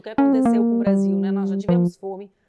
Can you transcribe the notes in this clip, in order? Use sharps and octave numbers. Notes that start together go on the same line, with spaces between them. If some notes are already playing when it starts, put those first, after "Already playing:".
C#4
C4
A#3
G3
F3